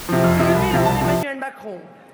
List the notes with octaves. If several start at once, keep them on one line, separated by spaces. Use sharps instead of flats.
C3 F3
F2
C3 F3
C2
C3 F3
C2 A5
C3 F3